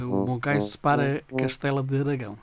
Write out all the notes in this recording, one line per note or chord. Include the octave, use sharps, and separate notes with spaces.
G2
G#2
B2
C3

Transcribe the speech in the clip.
Não, o Moncaio separa Castela de Aragão.